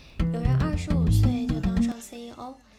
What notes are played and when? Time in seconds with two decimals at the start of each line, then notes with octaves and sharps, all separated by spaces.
0.19 E3
0.45 C3
0.60 F2
0.73 F2
0.90 E2
1.07 G#1
1.23 B3
1.49 D#3
1.63 F#3
1.77 A#3